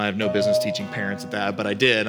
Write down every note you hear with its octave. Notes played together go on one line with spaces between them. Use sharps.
B2 D#5
D#3 B3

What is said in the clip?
I have no business teaching parents at that, but I did.